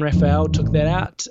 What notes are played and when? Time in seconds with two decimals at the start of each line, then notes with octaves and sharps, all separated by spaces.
0.12 F2 D#3
0.54 A1 D#3